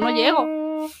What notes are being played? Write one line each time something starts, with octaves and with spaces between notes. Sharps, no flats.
D#4